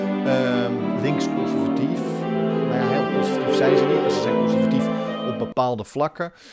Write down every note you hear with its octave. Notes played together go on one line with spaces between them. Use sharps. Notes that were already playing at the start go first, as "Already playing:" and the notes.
Already playing: G3 B3 D4
D#3 G3 A#3 C#4 E4
F4
E4
F4
E3 A3 C4 F#4
G4
G#4
G4
D3 G3 C4
F#4
A#4
E3 A3 C4 B4
C5
D5
D#5